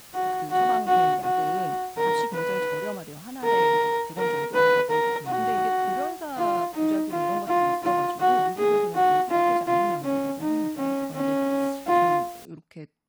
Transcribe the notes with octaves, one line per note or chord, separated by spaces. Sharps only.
F#4
F#4
F#4
F#4
A#4
B4
A#4
A#4
B4
A#4
F#4
F4
D#4
F4
F4
F4
F#4
G#4
F#4
F4
F4
C#4
D#4
C#4
C#4
F4